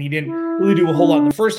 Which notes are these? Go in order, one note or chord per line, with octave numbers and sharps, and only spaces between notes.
E4
D4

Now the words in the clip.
he didn't really do a whole lot in the first